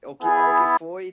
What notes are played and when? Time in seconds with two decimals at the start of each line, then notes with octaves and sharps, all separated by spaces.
0.23 B3 E4 G#4